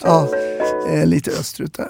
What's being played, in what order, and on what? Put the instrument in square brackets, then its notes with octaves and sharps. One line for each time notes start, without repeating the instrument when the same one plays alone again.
[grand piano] A3 D#4 F#4 B4 [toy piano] C#5
[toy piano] C#5
[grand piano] A3 D#4 F#4 B4 [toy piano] D#5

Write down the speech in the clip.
Ja, eh, lite österut där.